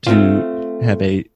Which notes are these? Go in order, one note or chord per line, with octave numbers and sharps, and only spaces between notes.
A3 C4 F4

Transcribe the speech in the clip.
to have a